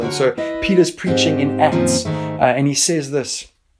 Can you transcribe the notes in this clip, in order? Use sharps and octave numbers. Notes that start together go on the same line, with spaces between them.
D3 F#4 A#4 C#5
E4 B4 D#5
G#2 C4 D#4 G4
F#2 A#2 D#3 F3 C4 C#4
G#2 D#3 A3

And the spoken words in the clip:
And so Peter's preaching in Acts, uh, and he says this